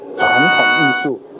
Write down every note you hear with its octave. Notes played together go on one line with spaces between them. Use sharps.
B3 D#4 F#4 F#5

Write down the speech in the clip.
传统艺术